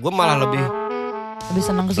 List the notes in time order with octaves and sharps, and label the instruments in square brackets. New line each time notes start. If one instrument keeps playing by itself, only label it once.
[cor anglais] A3 [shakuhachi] G#4
[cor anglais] G#3
F#3
G#3
A3
B3
A3
A3
[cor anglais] A3 [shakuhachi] G#4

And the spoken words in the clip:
Gue malah lebih Lebih senang ke situ.